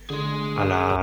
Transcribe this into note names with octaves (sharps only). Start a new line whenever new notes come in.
D3 D4 G#4 C6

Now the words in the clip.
a la,